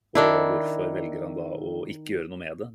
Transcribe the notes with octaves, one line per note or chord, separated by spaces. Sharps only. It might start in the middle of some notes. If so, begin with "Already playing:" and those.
D#3 D4 E4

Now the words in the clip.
Og hvorfor velger han da å ikke gjøre noe med det?